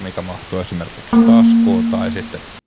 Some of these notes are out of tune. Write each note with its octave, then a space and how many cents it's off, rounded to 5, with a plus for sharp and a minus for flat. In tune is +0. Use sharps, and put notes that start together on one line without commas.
A#3 -20